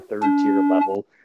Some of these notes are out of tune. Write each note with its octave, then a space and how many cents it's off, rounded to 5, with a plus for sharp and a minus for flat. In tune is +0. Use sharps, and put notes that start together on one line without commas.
D4 -40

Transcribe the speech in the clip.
third tier level,